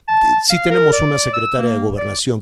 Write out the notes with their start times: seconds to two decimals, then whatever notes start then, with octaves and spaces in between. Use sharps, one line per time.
0.08 A5
0.50 F5
0.70 A#4
0.93 D5
1.34 E6
1.58 A#3
1.97 D5